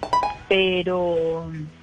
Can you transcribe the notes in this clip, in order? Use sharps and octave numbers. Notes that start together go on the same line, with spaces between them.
A5
B5
G#5